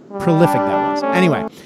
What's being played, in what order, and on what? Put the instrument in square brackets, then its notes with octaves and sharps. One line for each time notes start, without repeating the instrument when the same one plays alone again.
[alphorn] G3
[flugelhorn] D4
D4
[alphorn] A3 [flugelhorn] C#4